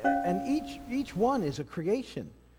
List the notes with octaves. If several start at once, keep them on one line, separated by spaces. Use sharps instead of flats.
C#4 C#5 F5